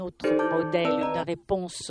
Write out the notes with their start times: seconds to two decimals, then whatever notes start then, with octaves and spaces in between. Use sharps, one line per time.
0.24 D#4 G4 A4 C5 D5
0.39 A5 D6 G6
0.85 C4 B4 D5 A5 E6
1.01 D#5 A#5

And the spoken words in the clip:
autre modèle, une réponse